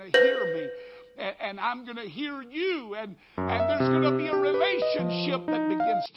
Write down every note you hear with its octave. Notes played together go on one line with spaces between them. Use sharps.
B4 C5 G6 A#6 F#7
F#2
E5
C3
G4
B4
D#5
F3
D#4
F5